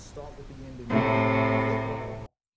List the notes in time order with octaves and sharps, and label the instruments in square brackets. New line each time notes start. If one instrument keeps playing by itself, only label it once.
[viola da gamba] A2 C3